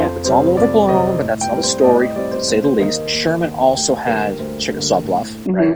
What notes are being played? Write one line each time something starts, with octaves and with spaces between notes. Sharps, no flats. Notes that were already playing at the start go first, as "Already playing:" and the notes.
Already playing: F2 C5
C3 G3 C4 C5
F2 D5
C3 G3 C4 D#5
A2
G5
G3 C4
C5
D#5
A2 D5
D#5
G3 C4 D5
C5
D#2 C5
C5
D#3 A#3 D#5
D#2
D#3 A#3
D2 G5
D3 G3 A#3 A#4
D2 C5
D3 G3 A#3
A2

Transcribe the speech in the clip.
Yeah. That's all overblown, but that's another story to say the least. Sherman also had Chickasaw Bluff, Mhm.